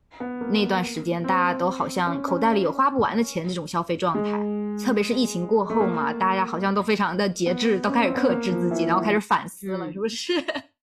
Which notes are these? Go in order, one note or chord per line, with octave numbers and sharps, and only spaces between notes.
B3
A#3
C4
C#4
C#4
G#3
A3
A#3
B3
C#4
C4
B3
A#3
F3
E3